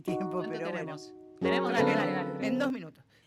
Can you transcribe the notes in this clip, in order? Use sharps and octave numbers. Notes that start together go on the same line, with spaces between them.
D#4 F#4
F#3 C#4 G#4 A#4 C#5
D3 C4 A4 B4 F5
C4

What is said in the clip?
tiempo, ¿Cuánto pero tenemos? bueno. Tenemos, dale, dale, dale. en dos minutos